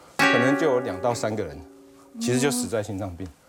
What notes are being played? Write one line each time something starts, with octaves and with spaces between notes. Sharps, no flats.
C#4 F#4 G4 C#5